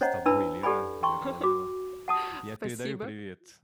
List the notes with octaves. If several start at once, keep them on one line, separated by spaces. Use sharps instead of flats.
C#4 C5 C#5 D#5 F#5 A#5
D4 E4 B4 A5 B5 E6
G4 A4 D5 F#5 G#5 B5
G5 A#5 C6 C#6
F#4 D6
F#5 A5 D#6